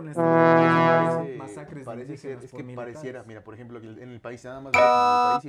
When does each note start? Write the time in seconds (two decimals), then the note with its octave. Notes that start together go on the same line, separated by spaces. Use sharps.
0.16 B2 E3
4.74 B3 D#5 F#5 E6 D7